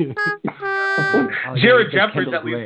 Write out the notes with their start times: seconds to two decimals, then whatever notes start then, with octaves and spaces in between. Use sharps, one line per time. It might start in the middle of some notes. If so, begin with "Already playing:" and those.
0.18 G#4
0.63 G4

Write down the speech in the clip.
Jared Jeffries at least Gray.